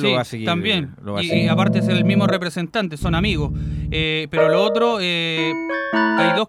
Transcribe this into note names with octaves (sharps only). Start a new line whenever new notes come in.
A#2 E3 F#3 G#3 A3
A1 D2
A#4 D5 D#5
E4 C#7
C#5 C#6 G6 A6
A3 E4 A#5 B5 F#6 A6
C5 C#5 G5 A#5 F6